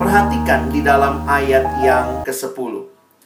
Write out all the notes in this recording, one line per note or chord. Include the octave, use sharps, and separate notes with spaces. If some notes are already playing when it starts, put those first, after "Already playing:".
Already playing: D#2 D#3 A#3 D#4
G#5
G#5
F5
D#5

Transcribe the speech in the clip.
Perhatikan di dalam ayat yang ke-10.